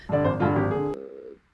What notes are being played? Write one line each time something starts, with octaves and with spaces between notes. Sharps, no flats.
G2 D3 D5
G#1 C5
G2 D3 F4
G#1 G4
D3 G#4